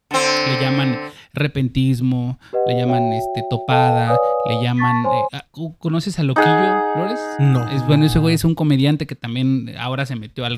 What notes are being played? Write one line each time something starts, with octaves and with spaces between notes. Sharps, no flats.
D3 C4
G4 B4 D#5 F#5
F#4 C#5 E5 G5
A4 D#5 F5 G5 A5
B4 C#5 D5 F5 G#5 D#6
A5 C#6 A6 B6
C5 C#5 G#5 C6
D#4 G#4 F#5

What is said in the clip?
le llaman repentismo, le llaman este, topada, le llaman... eh, ah, ¿Conoces a Loquillo Flores? No. Es no, bueno, no, ese güey es un comediante que también ahora se metió al